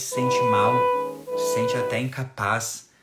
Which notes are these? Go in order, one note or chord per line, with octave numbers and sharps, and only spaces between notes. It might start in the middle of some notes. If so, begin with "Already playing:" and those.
G#2 E3 G3 B3 B4
F2 D3 F#3 A3 C4
D#2 D#3 G#3 C#4
G2 E3 A3 B4
C3 D#3 F#3 B3